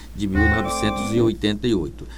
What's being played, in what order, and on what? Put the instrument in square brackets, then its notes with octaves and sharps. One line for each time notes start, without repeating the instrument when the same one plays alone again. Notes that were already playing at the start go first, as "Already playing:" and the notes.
[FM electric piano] D#2 [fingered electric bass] G#2 [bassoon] C4 [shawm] F#4
[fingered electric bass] A3 [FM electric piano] E6
[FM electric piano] D5 [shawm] D6
[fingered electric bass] G#3 A3 B3
[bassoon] G2 [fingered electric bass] A#2 F3 C4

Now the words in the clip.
de 1988.